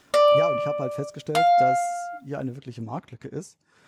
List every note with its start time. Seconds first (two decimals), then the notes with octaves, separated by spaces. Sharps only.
0.14 D5
1.35 F5